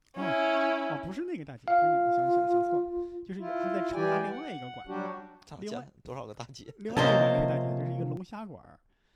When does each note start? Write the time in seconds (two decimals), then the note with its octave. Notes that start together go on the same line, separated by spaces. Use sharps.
0.17 C#4 E4
1.68 F4 F5
3.39 E4 F4
3.94 E3 G3 G4 D5 G5 G#5
4.31 F#5
4.87 F#3 G3 D4 F#4 G4
6.97 C3 F3 A#3 C#4 C5 D#5 A5